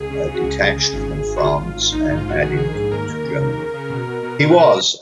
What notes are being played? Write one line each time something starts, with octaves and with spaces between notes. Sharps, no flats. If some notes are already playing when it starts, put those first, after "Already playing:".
Already playing: C#2 G#4
C#3
C#3
F#4
C#2 G#4
C#3
C#3
G#1
G#1
G#1
F#4
G#1 F4
G#1
G#1
A#1 D#4
F4
G#2 D#4
F4
A#1 F#4
D#3 G#4
F#4
A#1 G#4
G#2
D#2 A#4
D#2
C#3
D#2
C#3
C#3
B2
B2
B2
B2 A#4
B4
B2
A#4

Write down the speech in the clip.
uh, detached from France and added to Germany. He was.